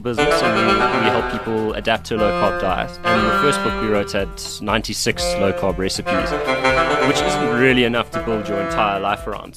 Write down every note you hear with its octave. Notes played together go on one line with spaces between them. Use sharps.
D3
E3
F3
G3
G3
B2
C3
B2
F3
F3
G3
F3
F3
E3
D3
C3
C3
E3
D3
C3
D3
E3
F3
E3